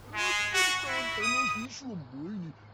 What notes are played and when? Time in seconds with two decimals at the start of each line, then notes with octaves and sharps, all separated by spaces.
0.14 G#3
0.52 F#4
0.87 E4
1.21 D#6